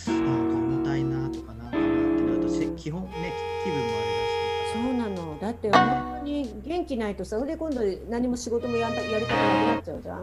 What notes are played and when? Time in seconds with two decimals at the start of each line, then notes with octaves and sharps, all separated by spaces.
0.07 A#3 E4 F#4 A#4
1.73 D4 E4 G#4
3.08 G#4 A#4
5.73 B3 D#4 F#4
8.63 B2 D#5
9.30 G#2 C#4 D#4 C5